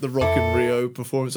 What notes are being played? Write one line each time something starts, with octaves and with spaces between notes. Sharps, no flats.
F2 E4 A4 D6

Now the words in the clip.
The Rock in Rio performance.